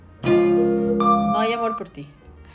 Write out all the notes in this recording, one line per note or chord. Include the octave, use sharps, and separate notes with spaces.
C#2 F3 F4
A#4
F5 D6